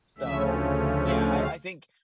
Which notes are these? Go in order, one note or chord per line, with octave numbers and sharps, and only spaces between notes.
D2 C#3 F3 A3 C#4 E5
E5
F5